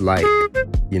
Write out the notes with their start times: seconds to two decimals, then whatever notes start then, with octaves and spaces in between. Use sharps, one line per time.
0.23 G#4
0.55 C5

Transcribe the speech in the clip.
like. You